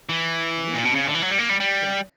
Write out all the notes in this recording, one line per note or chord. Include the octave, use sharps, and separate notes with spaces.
E3
A#2
B2
C#3
D3
E3
F#3
G3
A#3
G3
G3